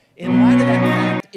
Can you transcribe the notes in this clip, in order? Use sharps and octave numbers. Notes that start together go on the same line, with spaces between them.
B2 F#3 B3
C#4
D#4